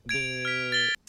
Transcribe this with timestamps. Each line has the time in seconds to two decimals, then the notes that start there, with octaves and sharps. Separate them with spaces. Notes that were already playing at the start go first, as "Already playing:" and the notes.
0.09 G#6 D7 F7
0.45 F6 B6
0.72 A6 G7